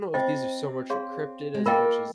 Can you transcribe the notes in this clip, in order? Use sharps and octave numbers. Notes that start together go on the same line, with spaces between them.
C4 F4 C5 D#5 G5
G#4 C#5 F5 C6
G#3
A#3 F4 A#4 D#5 G5